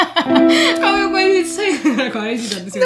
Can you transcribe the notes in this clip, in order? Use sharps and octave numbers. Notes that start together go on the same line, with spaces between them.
C4 E4